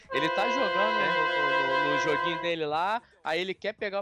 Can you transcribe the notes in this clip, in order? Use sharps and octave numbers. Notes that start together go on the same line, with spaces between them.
E4 F4 B4 C5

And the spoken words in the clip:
Ele tá jogando Tem, no, no- no- no joguinho dele lá, aí ele quer pegar